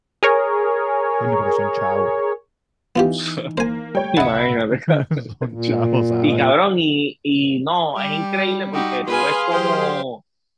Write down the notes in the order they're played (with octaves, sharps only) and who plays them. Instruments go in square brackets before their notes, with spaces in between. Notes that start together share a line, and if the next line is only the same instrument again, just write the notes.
[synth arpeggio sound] G#4 A#4 C#5
[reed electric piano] E3 D#4 [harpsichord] B3 F4 G4
[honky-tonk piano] A#3 [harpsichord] C5 G#5
[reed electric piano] G3 A3 [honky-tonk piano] C#5 G5
[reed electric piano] C2 C3 G#6 [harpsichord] D#5 A5 [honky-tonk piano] E5 F#5 B5
[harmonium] A#2
[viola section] G3 [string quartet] G4
[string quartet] D#4 F#4 G4
[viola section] G#4 F5 C6 [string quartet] B4 G#5
[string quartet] F#3 G4 C5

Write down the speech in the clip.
Coño, pero son chavos. Imagínate, cabrón. son chavos, Y cabrón, y, y no, es increíble porque tú ves como,